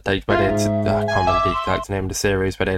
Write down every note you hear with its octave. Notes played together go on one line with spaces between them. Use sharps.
F4 E5
G#2
G#5
E5 D6
C6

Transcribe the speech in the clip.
they where they t- I can't remember the exact name of the series, where they